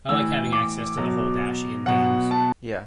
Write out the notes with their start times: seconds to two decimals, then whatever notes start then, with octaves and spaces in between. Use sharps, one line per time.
0.09 A2 E3 E6
0.53 D6
0.97 B2 F#3
1.86 B2 F#3 F#5
2.31 A5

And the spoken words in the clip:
I like having access to the whole dash in games, Yeah.